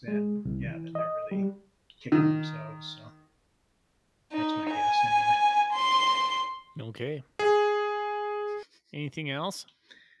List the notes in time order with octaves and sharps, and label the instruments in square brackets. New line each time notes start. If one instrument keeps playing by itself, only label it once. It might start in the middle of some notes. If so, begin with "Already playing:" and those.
[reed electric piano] G#3
C2
E3
D#5
G3
[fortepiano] D#3
[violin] D#4
G#5
C6
[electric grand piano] G#4